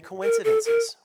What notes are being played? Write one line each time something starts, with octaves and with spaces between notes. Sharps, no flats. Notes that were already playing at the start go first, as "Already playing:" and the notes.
A#4
A4
A#4